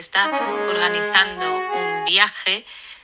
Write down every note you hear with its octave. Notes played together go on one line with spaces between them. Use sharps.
D#4
C#4
A#3
G#3
F#4
G#4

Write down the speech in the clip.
está organizando un viaje,